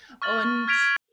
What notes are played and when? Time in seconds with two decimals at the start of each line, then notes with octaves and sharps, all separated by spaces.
0.22 C#6 F6 A6 F#7
0.68 F6 G#6 B6 D7 F7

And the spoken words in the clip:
Und